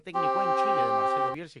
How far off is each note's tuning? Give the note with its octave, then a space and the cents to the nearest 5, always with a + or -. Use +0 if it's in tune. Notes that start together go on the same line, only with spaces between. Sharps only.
C4 +20 G4 +0